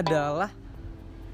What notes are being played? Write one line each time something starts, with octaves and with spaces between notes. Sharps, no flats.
G3